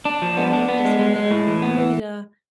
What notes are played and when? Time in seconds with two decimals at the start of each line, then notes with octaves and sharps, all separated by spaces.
0.05 D4
0.22 F3
0.37 B3
0.53 D4
0.68 B3
0.85 G#3
0.99 G#3
1.16 G#3
1.31 A2
1.47 E3
1.62 B3
1.78 E3